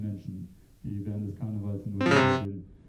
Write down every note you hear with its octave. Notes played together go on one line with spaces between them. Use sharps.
C4
F3
C#3
C3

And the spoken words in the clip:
Menschen, die während des Karnevals in Urlinda sind.